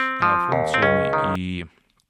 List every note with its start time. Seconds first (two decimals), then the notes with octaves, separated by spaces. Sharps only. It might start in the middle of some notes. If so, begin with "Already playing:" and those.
Already playing: C4
0.22 F3
0.52 D#2
0.74 C4
0.82 C#2 C#4
1.13 D#3